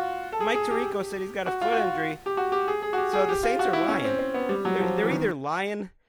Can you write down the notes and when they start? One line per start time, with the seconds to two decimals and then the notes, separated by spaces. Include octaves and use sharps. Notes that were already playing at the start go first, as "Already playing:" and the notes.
Already playing: F4 F#4
0.32 A4
0.40 G#4
0.55 G#4
0.71 G4
1.46 F#4
1.61 F4
1.73 F#4
1.77 F4
2.26 G4
2.37 F#4
2.52 G4
2.68 G#4
2.82 G#4
2.93 F#4
2.98 G4
3.13 G#4
3.29 G4
3.43 F4
3.59 F#4
3.73 E4
3.88 C#4
4.05 C4
4.19 C4
4.34 B3
4.49 G3
4.65 F#3
4.80 F3
5.03 E3
5.10 D#3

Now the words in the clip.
Mike Tirico said he's got a foot injury, so the Saints are lying. They're they're either lying